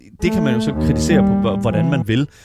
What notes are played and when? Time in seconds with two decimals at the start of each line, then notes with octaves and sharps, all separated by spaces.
0.21 A3
0.74 D#2
1.09 G3
1.69 E3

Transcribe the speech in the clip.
det kan man jo så kritisere på, hvordan man vil.